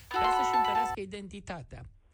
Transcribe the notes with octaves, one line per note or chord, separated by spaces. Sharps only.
B3 F#4 A4
C6
B5
A5
B5
A5